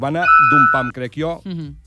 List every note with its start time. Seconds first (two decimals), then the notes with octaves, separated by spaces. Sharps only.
0.22 F#6
0.25 D#7
0.28 E6